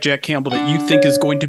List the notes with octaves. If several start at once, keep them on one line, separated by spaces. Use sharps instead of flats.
D4 F#5
C#5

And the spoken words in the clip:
Jack Campbell that you think is going to